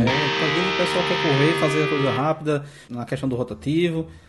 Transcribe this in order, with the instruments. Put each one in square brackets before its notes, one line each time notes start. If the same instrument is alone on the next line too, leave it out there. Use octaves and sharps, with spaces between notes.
[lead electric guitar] G4 A#4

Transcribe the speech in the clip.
É, às vezes o pessoal quer correr, fazer a coisa rápida na questão do rotativo.